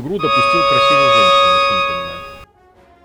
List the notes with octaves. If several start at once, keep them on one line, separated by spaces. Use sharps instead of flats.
C#5 D#6